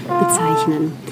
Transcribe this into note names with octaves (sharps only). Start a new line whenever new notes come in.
F4
A4